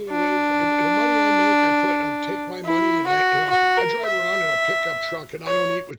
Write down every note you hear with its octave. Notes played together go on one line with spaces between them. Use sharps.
D4
E4
F#4
F#4
A#4
E5
C#5